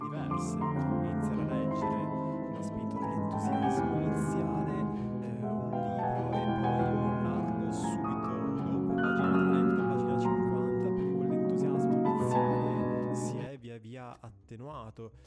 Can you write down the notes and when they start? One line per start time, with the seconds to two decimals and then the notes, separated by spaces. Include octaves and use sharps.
0.01 D3 C6 D6
0.16 F2
0.31 F3 C6 D6
0.46 A3
0.61 D3 A#5 C6
0.76 F2
0.91 F3
1.07 A3
1.21 G#3
1.37 D#3
1.51 C4
1.67 E4 C6
1.82 G#3 A5 B5
1.97 D#3
2.12 C4
2.27 E4
2.42 E3
2.57 G#2
2.72 A3
2.87 C#4
2.96 B5
3.02 E3 G#5 A#5
3.17 G#2
3.32 A3 G5 A5
3.43 C#4 F#5
3.52 G5
3.62 C3 F#5 G#5
3.77 E2
3.93 D#3
4.07 G#3
4.23 C3
4.37 E2
4.52 D#3
4.68 G#3
4.82 G#3
4.98 B2
5.13 B3
5.28 B2
5.42 G#3 E5 F#5
5.58 B2
5.73 B3 F5 G5
5.88 B2
5.99 A5
6.03 B2 F#5 G#5
6.18 E2
6.33 G#3 G5 A5
6.48 E2
6.58 G5
6.63 B2 F#5 G#5
6.79 E2
6.93 G#3
7.09 E2
7.24 F3
7.38 A2
7.53 A3
7.69 C#4
7.77 A5
7.83 F3 G#5 A#5
7.98 A2
8.04 C#6 D#6
8.14 A3
8.23 D6 E6
8.29 C#4
8.44 C#3
8.59 F#2
8.74 F#3
8.89 A#3
8.98 F#6
9.04 C#3 D#6 F6
9.19 F#2 E6
9.34 F#3 D#6 F6
9.50 A#3
9.64 F#3
9.79 A#2
9.94 B3
10.09 A#2
10.25 F#3 A#5 C6
10.40 A#2
10.55 B3
10.69 A#2
10.84 F#3
11.00 C#3
11.15 A#3
11.30 D#4
11.45 F#3
11.61 C#3
11.75 A#3
11.90 D#4
12.05 G#3 A5 B5
12.20 B2
12.31 A5
12.35 B3 G#5 A#5
12.50 D4
12.65 G#3
12.80 B2
12.96 B3
13.10 D4
13.26 D3